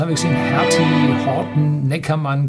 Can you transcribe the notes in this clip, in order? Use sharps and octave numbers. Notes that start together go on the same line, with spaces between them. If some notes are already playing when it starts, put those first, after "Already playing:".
G#2 E3 B3 D4
B4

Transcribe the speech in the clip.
haben wir gesehen? Hertie, Horten, Neckermann,